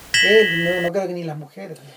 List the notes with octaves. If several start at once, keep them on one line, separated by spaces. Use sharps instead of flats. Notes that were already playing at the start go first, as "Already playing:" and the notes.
G#6 A#6 B6 E7 F#7 G7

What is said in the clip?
él, no, no creo que ni las mujeres.